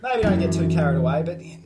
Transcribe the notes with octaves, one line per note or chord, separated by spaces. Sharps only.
F#2 E3